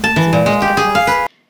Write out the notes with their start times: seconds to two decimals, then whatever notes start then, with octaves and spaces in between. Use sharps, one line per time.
0.04 A5
0.16 E3
0.33 A#2
0.46 G#3
0.62 G4
0.77 G#4
0.95 F5
1.07 B4